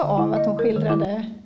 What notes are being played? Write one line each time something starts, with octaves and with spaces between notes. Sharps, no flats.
D3
E4
D#5
A#4
D#3
E4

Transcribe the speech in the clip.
av att hon skildrade